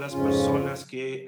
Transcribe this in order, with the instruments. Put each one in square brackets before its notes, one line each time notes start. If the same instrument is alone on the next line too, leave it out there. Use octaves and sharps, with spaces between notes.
[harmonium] F2 G#2 C#3 C#4 F4